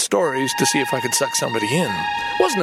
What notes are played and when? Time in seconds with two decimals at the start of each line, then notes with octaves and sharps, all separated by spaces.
0.13 A#5
0.47 G#5
0.80 A#5
1.46 A#5
1.79 G#5